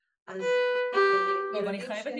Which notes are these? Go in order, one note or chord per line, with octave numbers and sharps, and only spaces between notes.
B4
G4